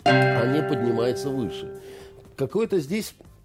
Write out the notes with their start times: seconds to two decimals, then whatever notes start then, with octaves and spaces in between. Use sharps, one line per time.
0.06 C3 G3 F5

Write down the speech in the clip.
а не поднимается выше. Какой-то здесь